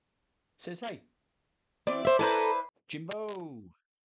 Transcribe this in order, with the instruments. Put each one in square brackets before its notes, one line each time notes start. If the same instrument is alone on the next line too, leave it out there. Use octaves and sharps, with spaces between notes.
[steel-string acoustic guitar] E3 C4 [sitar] D5
[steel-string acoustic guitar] C5 E5
[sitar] E4 B4 C5 [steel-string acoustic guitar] A4 G#5 A#5